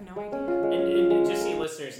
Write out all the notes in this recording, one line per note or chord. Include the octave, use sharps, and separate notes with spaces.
G#3
C#4
F4
G#3
C#4
F4
G#3
F4
A#4